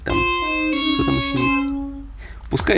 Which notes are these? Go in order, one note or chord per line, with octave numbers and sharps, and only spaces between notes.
F4 C5
D#4
C#4 C#5
D#4
C#4
C5